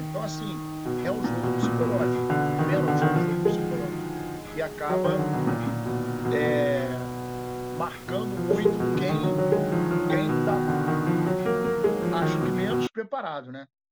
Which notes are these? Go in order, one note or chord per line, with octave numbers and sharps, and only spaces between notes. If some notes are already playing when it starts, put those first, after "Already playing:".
Already playing: D#3
B2
B2
A#2
B2
A#2
B2
B2
B2
D3
D#3
B2
D3
D#3
F3
G#3
F#3
D#3
D3
B2
A#2
A#2
B2
B2
B2
B2
F3
G#3
G#3
B2
D3
D#3
F#3
F#3
G#3
F3
F3
D#3
B2
B2
D3
D#3
F3
F#3
A#3
A#3
G#3
F3
D#3
B2
B2